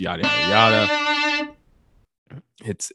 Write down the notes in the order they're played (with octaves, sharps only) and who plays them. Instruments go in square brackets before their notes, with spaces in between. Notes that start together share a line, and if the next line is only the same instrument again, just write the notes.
[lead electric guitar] D4